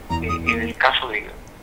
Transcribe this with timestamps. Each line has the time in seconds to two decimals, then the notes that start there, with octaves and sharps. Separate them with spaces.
0.10 E2 A#5
0.29 E2 D#6
0.46 A#3 D#6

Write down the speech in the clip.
de- en el caso de